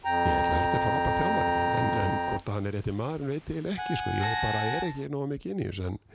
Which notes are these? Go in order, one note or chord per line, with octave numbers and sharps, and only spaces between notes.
F2 G5 A#5
F#5 G#5
A5 A#6